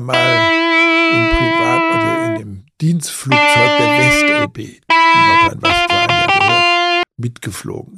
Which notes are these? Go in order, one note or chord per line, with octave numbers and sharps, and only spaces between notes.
E4
D4
E4
E4
F4
F4
F4
G4
G4
F4